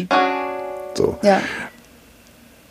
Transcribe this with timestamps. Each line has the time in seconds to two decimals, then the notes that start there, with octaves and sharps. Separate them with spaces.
0.11 C#4 D4 F#4 G#4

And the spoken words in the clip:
Mhm. So. Ja.